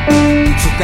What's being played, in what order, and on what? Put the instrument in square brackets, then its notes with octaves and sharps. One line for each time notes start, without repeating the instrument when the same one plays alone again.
[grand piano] D4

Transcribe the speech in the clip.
疲